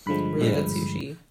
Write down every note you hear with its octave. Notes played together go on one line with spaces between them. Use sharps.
G2 D3 F3 G#3 B5
G2 D3 F3 G#3